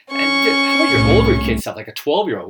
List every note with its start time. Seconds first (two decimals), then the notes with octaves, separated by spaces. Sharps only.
0.12 C#4 C#6
0.91 C2 A2